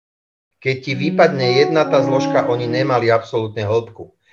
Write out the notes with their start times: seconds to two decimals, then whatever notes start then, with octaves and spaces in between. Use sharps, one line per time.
0.88 F#3
1.39 F#4
1.83 D#3 C#4 D#4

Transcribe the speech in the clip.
Keď ti vypadne jedna tá zložka, oni nemali absolútne hĺbku.